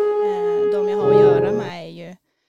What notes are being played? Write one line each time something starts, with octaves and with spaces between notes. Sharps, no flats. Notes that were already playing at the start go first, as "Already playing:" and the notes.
Already playing: G#4
F2 C3 D#3 G3 G#4